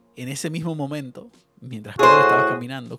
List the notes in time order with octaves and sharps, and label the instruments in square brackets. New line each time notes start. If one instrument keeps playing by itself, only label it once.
[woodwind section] A2 F#4 [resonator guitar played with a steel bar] G#4 C5